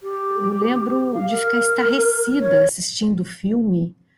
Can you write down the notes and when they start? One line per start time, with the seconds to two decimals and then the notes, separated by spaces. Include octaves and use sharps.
0.02 G4
1.13 F5
1.30 A#4
2.39 C#5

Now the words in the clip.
eu lembro de ficar estarrecida assistindo o filme,